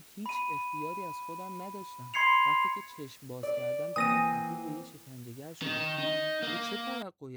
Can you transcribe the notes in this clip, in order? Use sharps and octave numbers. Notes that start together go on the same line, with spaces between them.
B5 D#7
B5 C6 G#6 C7 C#7 F7
D5
E3 A#3 C4 D#6 A#6 D#7
D#3
D#4
A#3